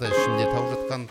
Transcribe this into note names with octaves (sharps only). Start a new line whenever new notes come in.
G#4
C5
C#4